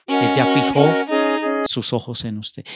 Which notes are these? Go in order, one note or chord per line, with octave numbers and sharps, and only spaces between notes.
C#4 F#4 A#4 D#5 F#5
F#4 A#4 D#5 F#5
C#4 F#4 A#4 D#5 F#5
C#4 D#4 G#4 D#5
C#4 G#4 D#5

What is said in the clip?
Él ya fijó sus ojos en usted.